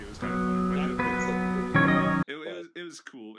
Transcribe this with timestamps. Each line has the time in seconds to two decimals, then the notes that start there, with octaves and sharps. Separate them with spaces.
0.22 F#3 B3
0.99 F#3 B3 B4
1.74 D#3 F#3 C#4 C#5
1.88 D#5
1.99 C#5